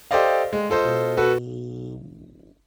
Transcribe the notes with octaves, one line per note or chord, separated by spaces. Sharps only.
G4 A4 C5 D5 D#5 F5
G#3
F4 A4 C5 D#5
F#4 A4 B4